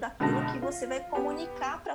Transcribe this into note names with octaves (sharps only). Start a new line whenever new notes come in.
C#2 B2 D3 A5 A#6
F4
B3 G4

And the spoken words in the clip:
daquilo que você vai comunicar para